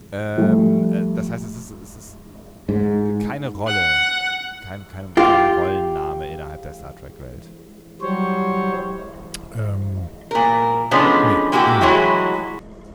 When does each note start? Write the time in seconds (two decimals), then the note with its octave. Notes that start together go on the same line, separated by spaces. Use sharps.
0.37 F3 G3 A3
2.69 G#2
3.67 F#5 F#6
5.17 F4 G4
8.01 F#3 G3 C5 C#5
10.31 A#2 A#4
10.91 D3 E3 F3 G#3 B3 C#4
11.52 G#3 A#3 E4 F#4 G4
11.81 E3 F#3 G#3 E4 F#4